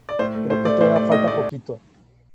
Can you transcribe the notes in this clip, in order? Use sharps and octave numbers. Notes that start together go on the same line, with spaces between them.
D5
A2 C5
A3
A2 C5
A3 D5
A2 C5
A3 D5
A2 D#5
A3 D5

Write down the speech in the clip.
creo que todavía falta poquito.